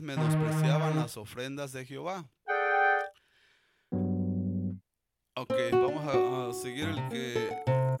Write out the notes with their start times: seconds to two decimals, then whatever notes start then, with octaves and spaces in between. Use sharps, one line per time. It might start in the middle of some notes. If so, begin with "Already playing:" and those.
0.16 D#3
2.48 G#4 A4 D5 F#5 G5
3.92 G2 F#3 G3 B3
5.50 C4
5.72 F#4
5.88 D4
6.14 F#4
6.82 G2
6.97 C3
7.11 A#3
7.35 A4
7.51 F#5
7.67 C3